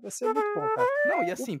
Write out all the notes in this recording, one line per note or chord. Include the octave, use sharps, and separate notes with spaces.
A4
A4
G#4
A4
B4
C#5
D5
F5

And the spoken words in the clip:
Vai ser muito bom, cara. Não, e assim, o...